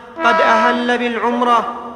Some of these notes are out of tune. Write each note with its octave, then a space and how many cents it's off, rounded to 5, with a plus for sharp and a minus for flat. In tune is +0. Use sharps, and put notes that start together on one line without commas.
E4 -20